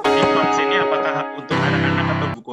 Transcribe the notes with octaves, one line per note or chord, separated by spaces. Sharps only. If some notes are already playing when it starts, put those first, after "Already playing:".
C#4 D#4 G#4 F#5 A#5
G2 C3 E3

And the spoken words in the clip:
Petit Prince ini apakah untuk anak-anak atau buku